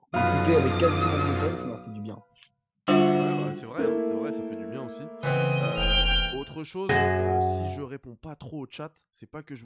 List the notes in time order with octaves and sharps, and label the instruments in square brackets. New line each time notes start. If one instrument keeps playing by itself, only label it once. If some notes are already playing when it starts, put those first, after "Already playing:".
[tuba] B1 [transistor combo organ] F#2 F3 [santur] B4 F5 [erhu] D#6
[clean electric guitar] D3 F#4 [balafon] G3 F4 C5 [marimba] D4 E5
[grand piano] A3 A#3 E4
[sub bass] C#3 [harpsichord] E3 B3 C4 [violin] D#5
[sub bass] F1 [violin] G5 F6
[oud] F#2 F#4 G#4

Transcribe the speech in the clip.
De couper avec quasiment mon tel, ça m'a fait du bien. Ouais, bah c'est vrai, hein, c'est vrai, ça fait du bien aussi. Euh, autre chose, euh, si je réponds pas trop au chat, c'est pas que je